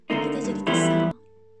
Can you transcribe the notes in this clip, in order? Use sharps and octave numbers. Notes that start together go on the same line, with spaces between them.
D3 A3 A#3 D#4
G2
E3 F3 G3 A3 B3 E4